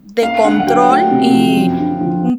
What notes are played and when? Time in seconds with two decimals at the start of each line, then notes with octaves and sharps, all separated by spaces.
0.22 A#3 F5
0.44 D3 F#5
0.60 F#5
0.67 F#3 G5
0.89 A3
1.11 C3
1.34 F3
1.56 F#2
1.79 D3
2.01 F3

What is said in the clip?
de control y un